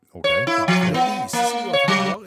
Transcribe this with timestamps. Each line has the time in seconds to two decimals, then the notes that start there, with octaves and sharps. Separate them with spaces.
0.24 C#5
0.47 E4
0.68 F3
0.94 B3
1.33 A#3
1.73 C#5
1.88 F#3